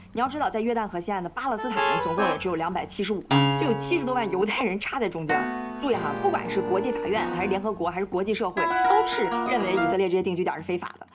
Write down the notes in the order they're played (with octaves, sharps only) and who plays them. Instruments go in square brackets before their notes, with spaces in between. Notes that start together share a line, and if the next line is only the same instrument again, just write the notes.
[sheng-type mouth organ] A4
G#4 A4 C#5 A5 C6 F6
B4
C4 E4 C5 C#5 G#5
[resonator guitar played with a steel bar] C#3
[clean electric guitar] A3 [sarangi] B3 [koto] F#4
[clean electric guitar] A#2 G#3 B3 [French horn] F4 [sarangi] G4
[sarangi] D4 [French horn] A#4
[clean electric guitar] F3 D#4 F#4 [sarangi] B3 [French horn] F4
[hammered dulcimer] E4
F#5
A#4
A#4
A#3
D#5
E3
F5